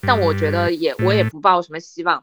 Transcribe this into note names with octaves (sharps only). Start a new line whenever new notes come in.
G2
A2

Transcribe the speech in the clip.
但我觉得也，我也不抱什么希望。